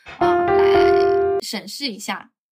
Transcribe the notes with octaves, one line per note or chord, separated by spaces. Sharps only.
F4
G4
F4